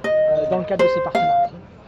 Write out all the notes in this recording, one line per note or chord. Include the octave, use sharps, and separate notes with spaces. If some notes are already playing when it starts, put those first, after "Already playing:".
D#5
C5
F5